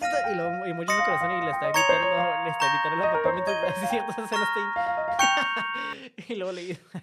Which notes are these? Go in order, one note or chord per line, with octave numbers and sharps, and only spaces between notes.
F5 F6 A#6 D#7
F5
G5
F5
D#5 C6 D#6 A#6 C#7
F5
G5
F5
F5
F5
G5
D#5
C#5 A#5 C#6 G#6 C#7 F7
C5
C#5
F5
A#5 C#6 G6 A#6
D#5
A#4
C5
C#5
D#5 C#6 G#6 D#7 G7
C5
C#5
F5
G5
A#5 C#6 F6 A#6
F5
F5
D#5
F5
G5 C#6 G6 C#7 F7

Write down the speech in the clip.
y luego emoji su corazón y le está gritando, le está gritando a la papá mientras, es cierto, esa escena está bien... y luego le dice,